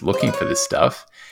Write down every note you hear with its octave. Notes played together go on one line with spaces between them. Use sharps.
C5
D#5
B4
C#5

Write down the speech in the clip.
looking for this stuff